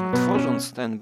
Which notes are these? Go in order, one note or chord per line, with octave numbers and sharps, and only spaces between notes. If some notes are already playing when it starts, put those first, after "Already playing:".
Already playing: F#3
B2 B3
C#4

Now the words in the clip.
tworząc ten,